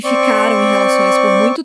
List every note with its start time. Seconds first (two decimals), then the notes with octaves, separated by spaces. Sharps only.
0.04 C4 D5 C#6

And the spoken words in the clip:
ficaram em relações por muito